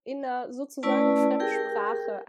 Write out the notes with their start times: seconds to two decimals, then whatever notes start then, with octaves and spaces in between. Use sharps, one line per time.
0.83 A3 C#4 E4 B4 D5 A5
1.40 G4 G#4 A#4 G5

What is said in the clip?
in einer sozusagen Fremdsprache